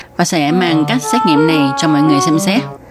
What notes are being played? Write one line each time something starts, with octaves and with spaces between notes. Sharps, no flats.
B3
D3
A4
A#4
C#4
F#4
G3
C#3